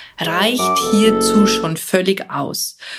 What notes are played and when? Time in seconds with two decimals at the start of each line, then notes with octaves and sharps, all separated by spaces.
0.23 G#2
0.58 F#2 D6
0.81 E1 A4
1.03 F#1